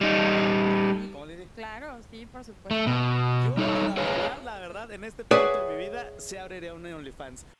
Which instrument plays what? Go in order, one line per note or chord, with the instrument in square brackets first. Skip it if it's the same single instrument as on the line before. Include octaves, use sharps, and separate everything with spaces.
[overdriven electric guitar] G3 D#4
[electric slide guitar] A3
B2
G3 D#4 A4 C#5
G#4 B4 C#5 F5 G#5
[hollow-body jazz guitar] G#4 B4 C#5 D5 E5 F#5